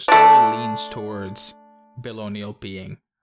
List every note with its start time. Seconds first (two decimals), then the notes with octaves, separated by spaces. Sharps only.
0.08 A3 D4